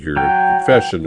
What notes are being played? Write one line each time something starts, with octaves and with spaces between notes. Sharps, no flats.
F#3 G5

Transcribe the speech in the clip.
hear a confession